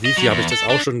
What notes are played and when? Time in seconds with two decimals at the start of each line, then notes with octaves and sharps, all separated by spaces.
0.05 D#5
0.17 F#3
0.30 E2
0.51 A4
0.70 D4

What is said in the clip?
Wifi habe ich das auch schon